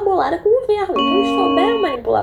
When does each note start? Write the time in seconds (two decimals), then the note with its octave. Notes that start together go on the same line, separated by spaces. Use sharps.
0.96 A#3 C#4 C#6 F#7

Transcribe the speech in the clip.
bolada com o governo, então eles souberam manipular